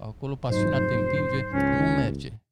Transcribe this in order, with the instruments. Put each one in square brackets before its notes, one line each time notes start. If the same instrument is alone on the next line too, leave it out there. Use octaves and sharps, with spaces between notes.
[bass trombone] F1 [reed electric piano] G#2 F#3 D#4 [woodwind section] C5
[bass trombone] C#2 [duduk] C#4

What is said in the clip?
Acolo pasiunea te împinge, nu merge.